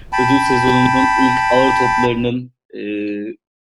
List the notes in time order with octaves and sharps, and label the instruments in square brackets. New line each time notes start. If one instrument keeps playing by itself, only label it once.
[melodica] G5 A5 B5